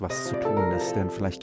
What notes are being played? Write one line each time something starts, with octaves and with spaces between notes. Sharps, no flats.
C3 D#5
F3
D5
F3 A4
C3 A#4
F3
A4
F3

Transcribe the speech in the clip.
was zu tun ist. Denn vielleicht